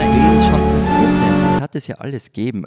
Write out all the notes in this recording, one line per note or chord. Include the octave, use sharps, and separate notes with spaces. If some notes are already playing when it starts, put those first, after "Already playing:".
Already playing: D2 C#3 F#3 A3 G#5
F#2 C#3 F#3 A#3 D4 A5